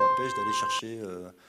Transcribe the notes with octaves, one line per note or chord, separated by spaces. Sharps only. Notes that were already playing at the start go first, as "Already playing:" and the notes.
Already playing: C5